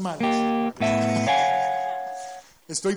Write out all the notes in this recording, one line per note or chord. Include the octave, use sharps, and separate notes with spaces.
A#3 G4
A2 B3 E5
C#5 F5 F#5 G#5